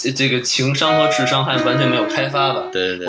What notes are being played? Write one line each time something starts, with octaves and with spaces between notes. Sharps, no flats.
D#5 F#5
D#4 E4
F#4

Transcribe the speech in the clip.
这个情商和智商还完全没有开发吧。对对对。